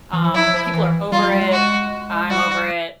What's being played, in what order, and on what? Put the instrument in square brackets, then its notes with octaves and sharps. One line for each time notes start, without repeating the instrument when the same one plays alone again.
[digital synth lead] E3
F3
[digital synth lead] F#3 [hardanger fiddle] E4
[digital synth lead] F3
E3
[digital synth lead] G3 [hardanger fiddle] F4
[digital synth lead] F#3
G3
G#3
[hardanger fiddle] F#4
[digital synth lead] G3 [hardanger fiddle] F#4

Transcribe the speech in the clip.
Um, people are over it. I'm over it.